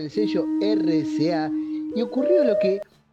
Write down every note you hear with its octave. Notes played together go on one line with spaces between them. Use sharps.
D#4
B4
D5
D#5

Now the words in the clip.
el sello RCA y ocurrió lo que